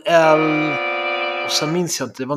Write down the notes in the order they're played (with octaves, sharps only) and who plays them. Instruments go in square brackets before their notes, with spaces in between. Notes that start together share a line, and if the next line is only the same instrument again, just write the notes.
[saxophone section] B3 C4 F4 D5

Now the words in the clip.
L och sen minns jag inte, det var